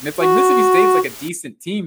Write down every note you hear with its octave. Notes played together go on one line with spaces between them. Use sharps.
F#4